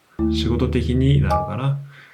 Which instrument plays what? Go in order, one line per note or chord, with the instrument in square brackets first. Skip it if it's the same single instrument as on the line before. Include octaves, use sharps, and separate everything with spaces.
[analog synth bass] D#2 [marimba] A3 E4
[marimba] D#5 G#5 D6